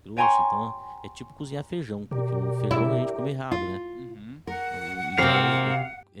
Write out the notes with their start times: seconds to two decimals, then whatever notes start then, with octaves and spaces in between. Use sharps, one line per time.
0.17 C#5 G5 G#5 A#5 C6 C#6
2.11 B2 G4 A#4 D5
2.71 E4
3.52 F4
4.47 A#4 F#5
5.18 C3 A#3 C4 F#4 F5